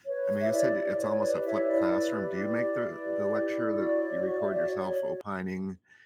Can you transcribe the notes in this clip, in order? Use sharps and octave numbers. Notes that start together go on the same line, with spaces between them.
B4 C#5
G4
E5
E4 D5
E4
B4 C#5
G4 D5
D5
E4 C#5 E5
E4 D5
B4
G4
E4
E4
B4
G4
E4
E4
F#4 D5
C#5
F#4
C#5 E5
D5
F#4 C#5
C#5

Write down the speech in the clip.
I mean, you said it's almost a flipped classroom. Do you make the the lecture that you record yourself opining